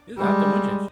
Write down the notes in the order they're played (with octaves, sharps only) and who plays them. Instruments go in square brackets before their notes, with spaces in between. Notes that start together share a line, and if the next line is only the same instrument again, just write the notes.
[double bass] G3 G#3